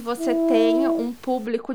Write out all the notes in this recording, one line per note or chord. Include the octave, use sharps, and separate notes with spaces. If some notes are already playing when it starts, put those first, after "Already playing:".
E4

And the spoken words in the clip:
você tem um público